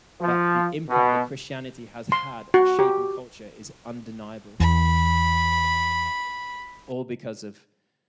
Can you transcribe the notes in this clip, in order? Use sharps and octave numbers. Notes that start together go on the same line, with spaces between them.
F3
B2
C6
F#4
G4
E2 B5